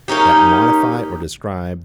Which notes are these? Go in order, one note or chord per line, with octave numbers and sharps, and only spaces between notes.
A#3 C#4 D#4 G4